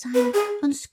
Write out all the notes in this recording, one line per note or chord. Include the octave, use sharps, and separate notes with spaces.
B4
G#4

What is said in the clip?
sein, sonst